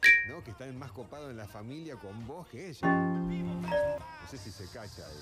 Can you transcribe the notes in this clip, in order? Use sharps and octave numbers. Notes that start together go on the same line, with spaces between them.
G#6 A#6 D7
F3 C#4 G4 D#5
D5 A#5